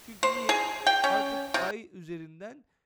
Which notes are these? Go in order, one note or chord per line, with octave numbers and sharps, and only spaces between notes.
C5
G#4
G5
C#4
C3